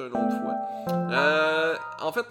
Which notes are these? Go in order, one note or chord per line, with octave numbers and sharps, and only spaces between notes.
A3 B3 D5 E5 G5
F3 C5 G5 E6
D#5 A#5 B5 D#6 F6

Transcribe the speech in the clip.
une autre fois. Euh, en fait,